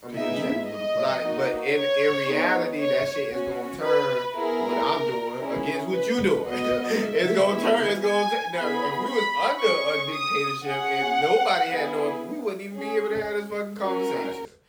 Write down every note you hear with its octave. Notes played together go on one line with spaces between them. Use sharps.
B3 D#4 G#4 E5
D#5
A#3 D#4 F#4
C#5
B3 D#4 G#4
C#5
C#4 F#4
B4
B3 E4 G#4 A#4
C#4 E4 G#4
B4
B3 F#4 D#5
E5
B3 E4 G#4
G#5
B3 E4 G#4 B5
B5
C#4 G#4 C#6
D#6
C#4 G#4 F#5
B3 E4 G#4
C#4 G#4
C#4 F#4 A#4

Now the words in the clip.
I'm gonna use that. with a plan. Like, but in in reality, that shit is gonna turn what I'm doing against what you doing. Yeah. it's gonna turn. It's gonna turn. Now, if we was under a dictatorship and nobody had no, we wouldn't even be able to have this fucking conversation. Right.